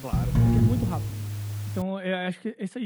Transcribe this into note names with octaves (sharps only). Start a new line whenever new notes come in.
B2
A#2
G#2